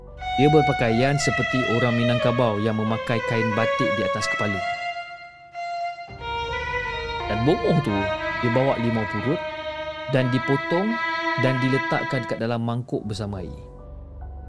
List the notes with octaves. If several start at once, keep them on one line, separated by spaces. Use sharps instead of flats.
F#5
F5
E5
D#5
C#5
C#5
C5
B4
C#5
E5
F5
F5
A#4
B4
A#4
F4
D#4
E4
D#4
E4
D#4
E4
E4
E4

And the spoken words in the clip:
dia berpakaian seperti orang Minangkabau yang memakai kain batik di atas kepala. Dan bomoh tu, dia bawa limau purut dan dipotong dan diletakkan dekat dalam mangkuk bersama air.